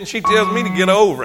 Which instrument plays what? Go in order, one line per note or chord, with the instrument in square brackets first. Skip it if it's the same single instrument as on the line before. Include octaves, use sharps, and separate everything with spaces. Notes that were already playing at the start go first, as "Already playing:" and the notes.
[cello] F#3 [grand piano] C#6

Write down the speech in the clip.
and she tells me to get over